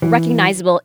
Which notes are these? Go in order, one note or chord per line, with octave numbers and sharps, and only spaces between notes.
E3